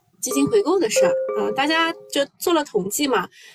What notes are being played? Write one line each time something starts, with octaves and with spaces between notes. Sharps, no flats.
G#4
C5
G#4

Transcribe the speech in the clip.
基金回购的事儿啊，大家就做了统计嘛，